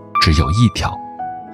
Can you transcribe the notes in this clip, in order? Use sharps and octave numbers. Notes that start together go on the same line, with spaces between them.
D6